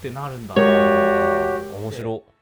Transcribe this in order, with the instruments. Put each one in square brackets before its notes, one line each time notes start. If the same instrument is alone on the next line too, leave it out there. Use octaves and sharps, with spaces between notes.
[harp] G#3 A#4 D#6 [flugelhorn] F#4 [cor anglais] G4 [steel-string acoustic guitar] C#5